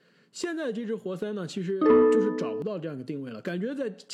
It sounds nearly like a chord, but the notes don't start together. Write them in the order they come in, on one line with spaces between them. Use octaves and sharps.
D#4 A4 B3